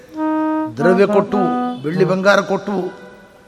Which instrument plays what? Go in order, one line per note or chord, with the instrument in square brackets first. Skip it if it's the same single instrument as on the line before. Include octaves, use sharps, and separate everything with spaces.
[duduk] D#4
A#3
G#3
B3
D#3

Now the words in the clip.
ದ್ರವ್ಯ ಕೊಟ್ಟು, ಬೆಳ್ಳಿ ಬಂಗಾರ ಕೊಟ್ಟು